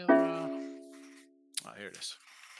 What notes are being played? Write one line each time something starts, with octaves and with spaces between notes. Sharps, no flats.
C#4 F4 G#4 D5 E5